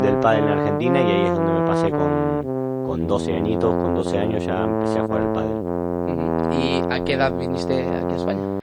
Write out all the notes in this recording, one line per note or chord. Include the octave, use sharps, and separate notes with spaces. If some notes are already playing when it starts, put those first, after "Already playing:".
Already playing: C3
D3
F3
E3
D3
C3
E2
F2
F2
A2
A2
F2
E2
F2
G2